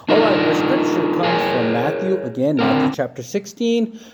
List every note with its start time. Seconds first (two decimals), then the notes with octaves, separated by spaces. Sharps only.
0.09 D4 D#4 F4 A#4 D5 D#5
1.23 G#4 A#4 C#5 G#5
2.59 D3 C4 A#4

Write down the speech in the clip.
All right, our scripture comes from Matthew, again, Matthew chapter 16,